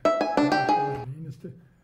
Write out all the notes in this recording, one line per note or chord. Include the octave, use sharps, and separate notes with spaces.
E5
G#5
D4
G4
G#4